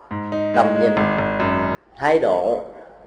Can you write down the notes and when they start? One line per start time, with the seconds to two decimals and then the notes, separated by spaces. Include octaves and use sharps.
0.11 G#2
0.32 D#4
0.54 G#3
0.76 G#3
0.97 G#1
1.18 G#1
1.40 F#2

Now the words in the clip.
tầm nhìn, thái độ